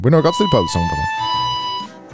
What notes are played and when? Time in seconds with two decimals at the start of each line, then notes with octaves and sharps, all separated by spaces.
0.20 B5
0.71 A5
1.22 B5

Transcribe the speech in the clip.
We've never got to this part of the song before.